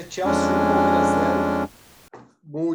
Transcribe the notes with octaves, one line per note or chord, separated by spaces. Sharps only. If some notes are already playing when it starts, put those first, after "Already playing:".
F2 G#3 C#4 D4